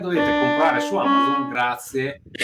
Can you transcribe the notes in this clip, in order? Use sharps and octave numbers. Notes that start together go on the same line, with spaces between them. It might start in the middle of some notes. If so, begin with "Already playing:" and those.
D4
C#4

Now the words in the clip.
Dovete comprare su Amazon grazie